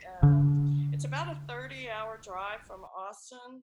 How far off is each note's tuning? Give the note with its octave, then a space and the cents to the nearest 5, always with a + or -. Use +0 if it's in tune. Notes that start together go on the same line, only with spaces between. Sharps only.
D3 -40